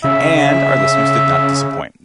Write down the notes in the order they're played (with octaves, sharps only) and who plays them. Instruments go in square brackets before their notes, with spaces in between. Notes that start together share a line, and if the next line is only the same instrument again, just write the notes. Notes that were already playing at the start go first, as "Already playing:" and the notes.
[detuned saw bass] C#3 [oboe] E5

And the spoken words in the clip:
And our listeners did not disappoint.